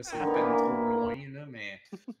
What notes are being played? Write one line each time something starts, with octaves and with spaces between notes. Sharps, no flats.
D#3
D3
B3
E3
A#3